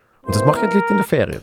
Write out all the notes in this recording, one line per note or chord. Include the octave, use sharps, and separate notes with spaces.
C2 C3 E3 A#3 C5
A#4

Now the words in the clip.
Und das machen die Leute in der Ferien.